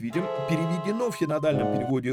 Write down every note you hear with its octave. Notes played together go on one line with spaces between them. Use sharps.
F3 G#4 A4 E5 F5 C6
G#2 F4 D5 F#5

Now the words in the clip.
видим, переведено в синодальном переводе